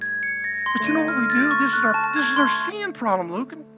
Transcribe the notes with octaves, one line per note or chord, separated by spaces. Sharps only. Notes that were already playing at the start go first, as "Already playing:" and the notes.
G#6
C#7
A#6
C6
D#7
F6
A6
C#6
F#6
A5
G#6
C6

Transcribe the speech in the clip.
But you know what we do? This is our this is our sin problem, Luke.